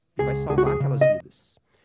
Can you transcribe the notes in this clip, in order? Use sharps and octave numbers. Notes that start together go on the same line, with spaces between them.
C#2 G#4
C#2 G#4
F#4
G#4
C#3
D#5